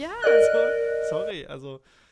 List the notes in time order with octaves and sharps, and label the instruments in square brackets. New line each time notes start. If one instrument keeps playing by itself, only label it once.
[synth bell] A#4 D5 D#5 F#6